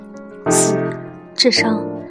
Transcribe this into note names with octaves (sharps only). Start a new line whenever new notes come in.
C3 F3 A3 D#4 G4
A2 F3 A#3 D4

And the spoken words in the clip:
四，智商，